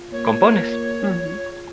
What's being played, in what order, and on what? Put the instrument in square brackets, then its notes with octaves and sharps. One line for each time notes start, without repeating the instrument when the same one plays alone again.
[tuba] A#3 [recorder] C#5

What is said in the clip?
compones?